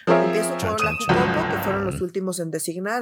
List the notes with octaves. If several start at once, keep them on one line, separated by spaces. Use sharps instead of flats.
F3 C4 G#4 A#4 C#5 E5
D#6 D#7 E7
G1 C#2 F3 F#3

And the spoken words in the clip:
Empiezo con la Jucopo, que fueron los últimos en designar.